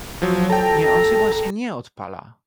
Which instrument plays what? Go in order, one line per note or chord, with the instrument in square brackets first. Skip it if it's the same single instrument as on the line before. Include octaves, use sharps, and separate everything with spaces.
[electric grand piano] F3 F#3
[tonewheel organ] A4 A#5 [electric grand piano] G5 A5